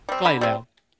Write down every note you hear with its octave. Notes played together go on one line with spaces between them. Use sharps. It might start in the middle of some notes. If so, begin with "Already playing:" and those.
G3 C4
D3 B5
G3 C4